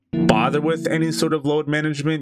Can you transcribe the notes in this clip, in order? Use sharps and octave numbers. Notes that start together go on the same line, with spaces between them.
D3 F3 A#3 E4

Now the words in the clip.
bother with any sort of load management.